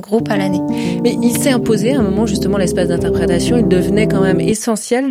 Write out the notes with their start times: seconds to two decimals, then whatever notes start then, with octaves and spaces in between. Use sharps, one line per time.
0.20 D3
0.36 D4
0.53 D3
0.69 A#3
0.85 F3
1.02 D4
1.18 A#3
1.34 D3
1.50 C3
1.67 E3
1.83 G#3
2.00 D2
2.16 E3
2.33 C3
2.48 G#3
2.65 G#3
2.81 C3
2.98 C2
3.15 C2
3.30 C3
3.47 E3
3.63 E3
3.79 E3
3.96 E3
4.12 C3
4.29 E3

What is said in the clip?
groupes à l'année. Mais il s'est imposé à un moment justement l'espace d'interprétation. Il devenait quand même essentiel